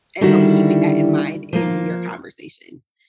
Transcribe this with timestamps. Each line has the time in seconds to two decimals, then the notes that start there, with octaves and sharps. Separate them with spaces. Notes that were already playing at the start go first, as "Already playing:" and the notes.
0.21 D3 D#3 G3 E4 F#4
1.53 F3 A#3